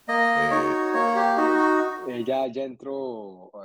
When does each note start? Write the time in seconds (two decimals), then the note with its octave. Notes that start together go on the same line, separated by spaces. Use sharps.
0.08 A#3 D#5
0.51 D#4 F#4 C#5
0.94 A#3 C#5
1.15 G4
1.37 D#4 F#4
1.59 F#4